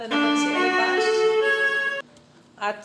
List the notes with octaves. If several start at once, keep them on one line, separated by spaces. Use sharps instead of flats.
D4
F#4
A4
C#5